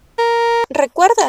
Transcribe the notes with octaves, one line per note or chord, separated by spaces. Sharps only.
A#4